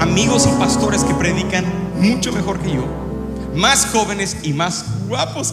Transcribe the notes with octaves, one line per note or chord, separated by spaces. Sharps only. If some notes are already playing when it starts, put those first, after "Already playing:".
Already playing: D2 C#3
B3 C#4
B3 C#4
F#3 G#3
C2 C3 F3 G3
E3 F#3
E3 F#3
D3 E3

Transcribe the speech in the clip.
amigos y pastores que predican mucho mejor que yo, más jóvenes y más guapos